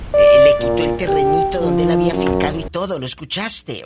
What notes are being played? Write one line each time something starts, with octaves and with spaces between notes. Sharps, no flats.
D5
A#2
G4
F3
F#2